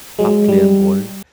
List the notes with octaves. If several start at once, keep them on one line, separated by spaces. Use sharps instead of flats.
F#3 G#3
G3